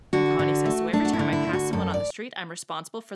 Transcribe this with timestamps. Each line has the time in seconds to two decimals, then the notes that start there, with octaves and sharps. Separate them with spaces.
0.13 D3 F#4
0.39 D3
0.66 A3
0.93 A3 D4
1.05 F#4
1.13 E4
1.19 D3
1.33 E4
1.47 D3
1.53 F#4
1.73 F#2 A4
1.94 D5